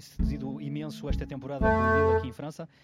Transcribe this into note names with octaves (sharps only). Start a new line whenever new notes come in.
D#3 A3
C#4
F2 A3